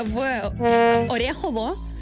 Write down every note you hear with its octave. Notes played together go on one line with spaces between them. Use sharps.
A#3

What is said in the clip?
в Орєхово.